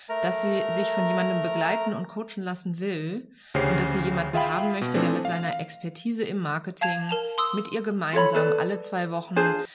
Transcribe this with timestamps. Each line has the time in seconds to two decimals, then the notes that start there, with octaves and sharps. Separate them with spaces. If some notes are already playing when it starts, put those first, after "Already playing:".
0.09 A3 A#4 A#5
3.54 D2 C#3 C#4 G4 C5 C7
4.33 F4 G#4 E5 F5 G5 B5
4.81 B2
4.94 E3 F3 A3 C4 D4
5.25 F5
6.81 F5 A5 G#6 F7
7.09 A#4 A5 F7
7.38 C6 D#6 E6
8.13 F4 A4 C#5 B5
8.35 A4 B4 D5
9.36 D4 F4 G#4 C5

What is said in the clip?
dass sie sich von jemandem begleiten und coachen lassen will und dass sie jemanden haben möchte, der mit seiner Expertise im Marketing mit ihr gemeinsam alle zwei Wochen